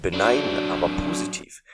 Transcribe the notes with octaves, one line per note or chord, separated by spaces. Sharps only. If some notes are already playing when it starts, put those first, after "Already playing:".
F#3 D4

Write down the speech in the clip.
beneiden, aber positiv.